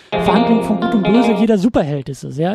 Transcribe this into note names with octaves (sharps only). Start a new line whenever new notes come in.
F2 C3 F3 G#3
G#3
A#3
F4
G#3
A#3
G#3